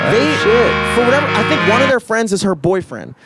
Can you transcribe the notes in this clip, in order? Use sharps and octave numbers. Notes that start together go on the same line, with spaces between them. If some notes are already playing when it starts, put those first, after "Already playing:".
Already playing: G#2 D#3 F#3 A#4 C#5
D#2 D#3 G#3 F#4 A#4
G#2 D#3 F#3
F#4 A#4
G#2 F3 G#3 F4 G#4